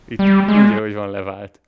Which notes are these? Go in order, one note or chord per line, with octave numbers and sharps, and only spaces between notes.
G3
G#3